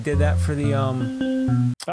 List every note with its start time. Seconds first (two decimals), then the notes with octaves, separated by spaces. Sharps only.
0.13 F2
0.64 A2
1.01 C4
1.21 C4
1.48 B2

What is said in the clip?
did that for the um the